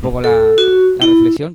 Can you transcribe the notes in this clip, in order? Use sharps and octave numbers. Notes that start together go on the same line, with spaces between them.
A4
F#4
E4